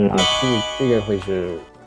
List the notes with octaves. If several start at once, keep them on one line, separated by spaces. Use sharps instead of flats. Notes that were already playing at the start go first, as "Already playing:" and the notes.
D#5 F#5 G#5 B5 C#6 D6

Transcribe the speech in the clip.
啊，这个这个会是